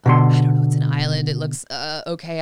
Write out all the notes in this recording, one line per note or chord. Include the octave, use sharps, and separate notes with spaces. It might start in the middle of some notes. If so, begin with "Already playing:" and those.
B2 D3 C6